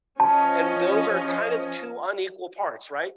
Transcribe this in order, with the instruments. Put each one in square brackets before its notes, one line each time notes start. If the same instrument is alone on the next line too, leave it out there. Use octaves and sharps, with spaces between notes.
[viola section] F3 C#4 D#5 [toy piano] A5